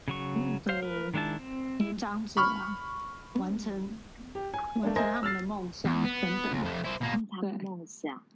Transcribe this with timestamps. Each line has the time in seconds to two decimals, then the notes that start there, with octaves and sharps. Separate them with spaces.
0.08 C#3 F#3 C#6
0.69 C5 F5
0.82 A#4 B4
1.14 D#3 G#3 D4 E4 A5
1.39 C4
1.81 E4
2.37 B5 C#6 F6
4.35 G4
4.54 G#5
4.83 A3 A#3 D4
4.96 A#4 C5 D#5 E5 G#5 A#6
5.23 E6 F6 A6 C7
5.85 E2
6.05 B3
6.52 C#2
6.64 F2 A3
6.85 E4 C5
7.01 B2 A#3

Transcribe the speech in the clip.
嗯的年长者啊。完成，完成他们的梦想等等，完成他们的梦想。